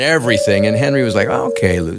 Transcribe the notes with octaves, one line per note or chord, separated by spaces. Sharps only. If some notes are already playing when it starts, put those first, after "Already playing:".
C#5 D5
A#4